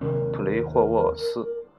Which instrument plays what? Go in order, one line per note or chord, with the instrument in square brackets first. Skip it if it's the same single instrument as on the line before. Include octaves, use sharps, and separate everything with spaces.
[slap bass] D#2 C3 C4 [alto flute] A#4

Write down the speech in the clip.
普雷霍沃斯，